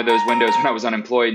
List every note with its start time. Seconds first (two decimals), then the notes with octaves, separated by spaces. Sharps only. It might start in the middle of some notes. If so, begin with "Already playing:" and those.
Already playing: G#4
0.09 A#5
0.28 C4 A#5
0.48 A#5